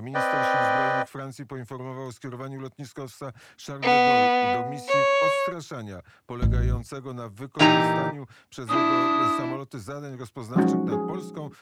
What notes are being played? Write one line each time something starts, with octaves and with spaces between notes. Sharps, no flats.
C4 B4 D5 D#5 G5
B3
C#5
A1
A#2 E3 D#4 G4 A#5
D4 E4 D#6
F3 F#3 G#3 C#4 D#4 F#4
G#4